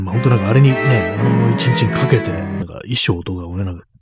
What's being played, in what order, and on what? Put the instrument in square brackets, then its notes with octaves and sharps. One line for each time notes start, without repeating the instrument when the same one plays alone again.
[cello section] G3 C4 F4
A3 D#4 G4 E5
C#3 E3 F#3 G#3 A#3
E3 G#3 A#4 B4
A3 E4 F#4
F#2 D#3 G3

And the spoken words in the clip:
まあ、本当なんかあれにね、あの一日にかけて、なんか衣装とかをね、なんか